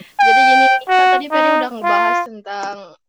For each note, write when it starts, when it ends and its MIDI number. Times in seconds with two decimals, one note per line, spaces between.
0.19 0.76 79
0.88 1.16 66
1.32 1.63 63
1.84 2.23 65